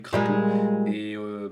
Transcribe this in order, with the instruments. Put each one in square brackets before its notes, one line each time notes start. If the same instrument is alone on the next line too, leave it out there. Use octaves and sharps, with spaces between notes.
[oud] A#2 G3 G#3